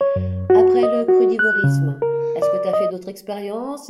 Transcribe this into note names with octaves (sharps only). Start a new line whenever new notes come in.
C#5
F#2
F#4
D#5
F#4
F#6
C#3
A#4
D5
D#5